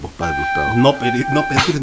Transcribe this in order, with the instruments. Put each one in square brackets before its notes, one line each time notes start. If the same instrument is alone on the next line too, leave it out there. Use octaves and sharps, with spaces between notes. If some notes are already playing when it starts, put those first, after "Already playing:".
[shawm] G5
G5
G5